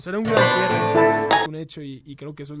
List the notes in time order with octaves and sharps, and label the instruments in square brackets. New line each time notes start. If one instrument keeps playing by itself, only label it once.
[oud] D3 D#3
[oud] B2 [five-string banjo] D4 [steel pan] C5 B5
[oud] A2 D3 C4
[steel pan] E4 A4 A5
[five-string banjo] G#5 A#5